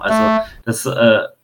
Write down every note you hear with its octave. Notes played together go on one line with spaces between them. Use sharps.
A3